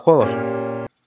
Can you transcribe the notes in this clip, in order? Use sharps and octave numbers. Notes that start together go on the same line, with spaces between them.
A#2 A#3 C#4 G4